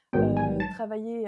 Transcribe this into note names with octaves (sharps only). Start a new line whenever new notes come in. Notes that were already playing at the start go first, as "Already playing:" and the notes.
A1 G#2 D#3 F#3 B3 G5
G#5
A5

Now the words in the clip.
euh, travailler.